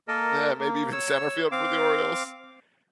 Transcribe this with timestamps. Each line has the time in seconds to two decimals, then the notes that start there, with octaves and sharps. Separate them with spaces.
0.08 A#3 A4 A#4 D#5
0.59 A#3
0.92 C#5 E6
1.52 C4 F5 D6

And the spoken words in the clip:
Yeah, maybe even center field for the Orioles.